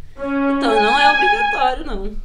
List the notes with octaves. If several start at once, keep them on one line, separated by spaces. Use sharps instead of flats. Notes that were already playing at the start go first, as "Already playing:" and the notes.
C#4
G#5